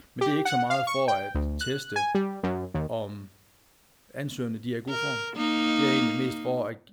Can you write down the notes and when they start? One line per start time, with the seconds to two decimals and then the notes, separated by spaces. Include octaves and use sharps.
0.21 G4
0.45 F#5
0.70 F5
0.87 C#6
1.08 G5
1.35 D2
1.61 F#6
1.96 G#5
2.14 G3
2.43 F#2
2.74 D#2
4.89 A#4
5.36 A#3 D#4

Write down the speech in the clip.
men det er ikke så meget for at teste, om ansøgerne de er i god form. Det er egentlig mest for at,